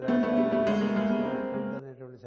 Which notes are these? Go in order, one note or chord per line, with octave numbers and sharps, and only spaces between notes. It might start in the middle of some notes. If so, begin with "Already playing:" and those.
C4
A3 B3
A3 B3
G3 A3
G3 A3
G#3
G#3 A#3
G#3 A#3
A3 B3
A#3 C4
G#3 A#3